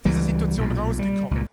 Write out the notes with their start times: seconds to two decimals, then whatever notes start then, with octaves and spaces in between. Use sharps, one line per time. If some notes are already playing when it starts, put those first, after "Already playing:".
0.05 C#2 E3 G3
0.58 B1 A#2
0.99 G3
1.31 C#2 A#2